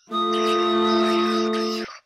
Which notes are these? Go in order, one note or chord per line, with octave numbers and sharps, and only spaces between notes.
A3 F4 D#6